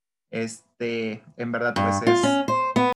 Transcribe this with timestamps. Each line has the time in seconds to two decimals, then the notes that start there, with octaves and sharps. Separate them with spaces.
1.76 G2
2.07 F4
2.23 C#4
2.48 C5
2.76 B3